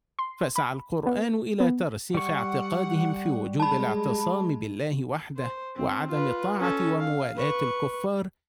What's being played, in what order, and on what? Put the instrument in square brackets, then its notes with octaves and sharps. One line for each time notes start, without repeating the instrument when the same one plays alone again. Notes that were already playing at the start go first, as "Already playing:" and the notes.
[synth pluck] C6
B5
B3
B3
[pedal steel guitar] G3 C#6 [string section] F#5
[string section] G#3 [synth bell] A5 B5
[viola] C5
C4
F4 B4
C#4 A4
F5
B4 C#6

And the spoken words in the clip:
فسعى القرآن إلى ترسيخ اعتقادهم في وجوب الاعتصام بالله وحده وعدم طاعة وموالاة الكفار